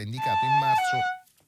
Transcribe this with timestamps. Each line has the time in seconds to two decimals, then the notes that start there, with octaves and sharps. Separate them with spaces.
0.20 A5
0.78 F#5